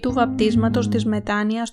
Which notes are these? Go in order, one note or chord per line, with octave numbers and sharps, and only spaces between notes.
G#2 C4
A#3
G#2
G#3